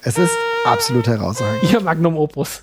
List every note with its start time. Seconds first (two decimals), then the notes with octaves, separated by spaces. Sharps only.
0.16 A#4
1.36 C5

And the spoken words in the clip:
Es ist absolut herausragend. Ihr Magnum Opus.